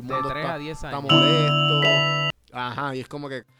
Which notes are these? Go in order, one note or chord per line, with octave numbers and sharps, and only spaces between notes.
A5 D6 E6
D3 B3 E4 E6 F7 F#7
B4 E5 A5 B6 F7